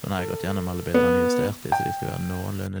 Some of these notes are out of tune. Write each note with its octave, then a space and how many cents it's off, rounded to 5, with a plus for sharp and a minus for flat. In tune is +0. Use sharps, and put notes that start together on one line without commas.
A4 +30
B3 -10
G5 +5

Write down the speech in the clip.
Men jeg har gått gjennom alle bildene og justert de, så de skal være noenlunde